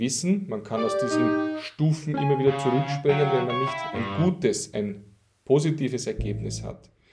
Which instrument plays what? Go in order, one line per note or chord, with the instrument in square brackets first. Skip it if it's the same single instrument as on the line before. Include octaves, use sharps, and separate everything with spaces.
[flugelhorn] G4 [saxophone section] D5
[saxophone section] D#4
[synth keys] C#4 G#5
[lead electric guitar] C#3
[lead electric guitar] F#3 [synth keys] F5 G5
[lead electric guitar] C#5
E4
G2
[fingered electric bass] A1